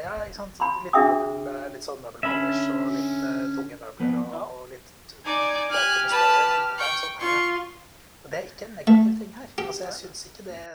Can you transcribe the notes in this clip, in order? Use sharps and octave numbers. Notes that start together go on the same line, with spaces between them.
B5 C6
D4 F#4 G#4 E5 G5 D#6
D3 C#4 E5 B5
F3 B3
D#4 D5 G#5 D6
G4 G#5 F6 F#6
B4 A5
G5 C#6
F4 C6 C#6
A3
G4